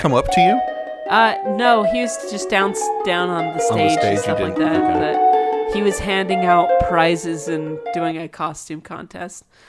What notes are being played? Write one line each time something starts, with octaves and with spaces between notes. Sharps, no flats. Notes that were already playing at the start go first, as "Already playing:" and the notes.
C#5
F#5
D#5
D#5
D#5
G4
G5
C5
E5
E5
C#5
F#4
F#4
A4
G#5
G#4
G#4
F5
A#4
F5
D#5
B4
D#5
D#4
F#4
A4
F#5
A4
A4
D5
D5
A4
F5
F5
C5
A4
A4
C#5
A#4
A#4
F5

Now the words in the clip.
come up to you? Uh, no, he was just down down on the On the stage, stage, and stuff like that. okay. But he was handing out prizes and doing a costume contest.